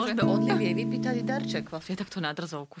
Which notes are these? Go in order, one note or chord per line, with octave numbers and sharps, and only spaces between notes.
C#3 A3 E4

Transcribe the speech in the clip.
môžeme od Livie vypýtať darček vlastne takto na drzovku.